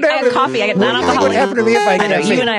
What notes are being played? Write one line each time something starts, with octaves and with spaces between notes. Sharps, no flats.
B3
C3
B3
B2
F2
G2
G3
A#2
G#4
G#3
D3
A#3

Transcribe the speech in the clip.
got, I got coffee. I got what you think non-alcoholic. would happen to me if I had I know caffeine? you and I